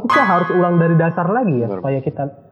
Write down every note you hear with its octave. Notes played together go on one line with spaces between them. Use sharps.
C6 C#6 D#6 F#6 G#6 B6